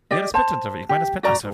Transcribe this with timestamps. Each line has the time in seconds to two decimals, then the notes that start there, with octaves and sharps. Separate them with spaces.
0.11 G4 D5 D#5
0.34 C5 A5
0.89 G4
1.23 F#4 D5 A#5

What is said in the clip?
Ja, das Patreon-Treffen. Ich meine das Ach Patreon-Treffen.